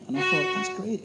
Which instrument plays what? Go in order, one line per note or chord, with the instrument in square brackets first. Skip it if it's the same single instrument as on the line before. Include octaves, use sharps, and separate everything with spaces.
[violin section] F#4